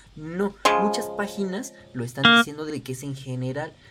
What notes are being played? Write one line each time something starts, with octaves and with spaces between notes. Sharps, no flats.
C#3 F3 G#3
A#3